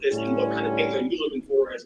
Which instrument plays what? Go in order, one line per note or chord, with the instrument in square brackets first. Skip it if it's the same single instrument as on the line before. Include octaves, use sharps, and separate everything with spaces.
[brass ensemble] A2 D3 G3 C#4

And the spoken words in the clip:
this, and what kind of things are you looking for as